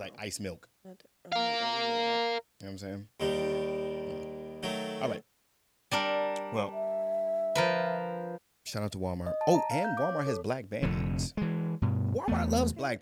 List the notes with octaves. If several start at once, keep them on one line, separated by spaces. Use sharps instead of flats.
A#4 F5
D#2 D#3 G3
D#3 F#3 A3
G3 D4 A#4
E5
F3 A#4 B4
D#5
A5
A#5
F5
G6
D6
C#5
A4
F1 F2 A2 D3
E3 G#3
G2 B2
E2 A3 B3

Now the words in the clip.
like ice milk. not, I'm not doing any of that. You know what I'm saying? Yeah. All right. Well, shout out to Walmart. Oh, and Walmart has black band aids. Walmart loves black